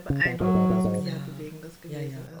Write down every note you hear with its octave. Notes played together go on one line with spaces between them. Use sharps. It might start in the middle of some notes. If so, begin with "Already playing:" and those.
C#3
B2
G#2 F#3
G#2
A2
G#2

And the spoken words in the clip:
beeindruckendes, was ja, sehr bewegendes gewesen ja, ja, ist.